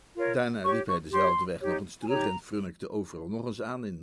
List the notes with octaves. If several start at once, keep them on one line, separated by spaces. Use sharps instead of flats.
F4 A#4 C#5
G4 C#5 C#6
C#6
G4 C#5 C6
D#4 G4 C#5
G#5
D#4 G4 C#5 A#5